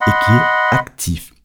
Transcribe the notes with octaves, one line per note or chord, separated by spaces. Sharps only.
D#5 F#5 B5 C6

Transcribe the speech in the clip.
et qui est actif